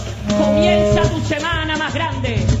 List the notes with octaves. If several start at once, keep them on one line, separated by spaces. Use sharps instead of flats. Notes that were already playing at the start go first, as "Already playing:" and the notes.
G#3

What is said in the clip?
comienza tu semana más grande,